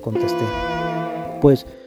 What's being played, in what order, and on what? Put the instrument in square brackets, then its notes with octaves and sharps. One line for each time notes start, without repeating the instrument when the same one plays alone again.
[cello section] E3 [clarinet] A#3 [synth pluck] F4 [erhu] B4